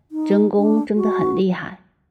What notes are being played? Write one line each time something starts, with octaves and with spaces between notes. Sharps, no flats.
D#4
D4
F#4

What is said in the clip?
争功争得很厉害。